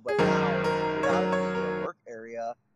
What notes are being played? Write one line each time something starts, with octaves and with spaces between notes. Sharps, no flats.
G#4
G#1 F#2 D#3 A#4
A#4
C#5
F#2 F#3 A#4
C#5
A#4